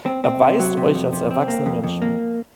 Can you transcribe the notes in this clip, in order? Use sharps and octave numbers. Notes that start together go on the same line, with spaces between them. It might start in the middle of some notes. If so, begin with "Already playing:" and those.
C4
C4
C3
F#3
C3
F2
C3
C4
A#3
F2
F2
A#3